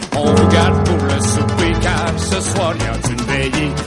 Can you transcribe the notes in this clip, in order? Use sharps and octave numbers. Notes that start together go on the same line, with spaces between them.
E1 F#2